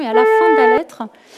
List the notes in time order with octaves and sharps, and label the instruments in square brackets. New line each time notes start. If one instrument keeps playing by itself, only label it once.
[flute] A4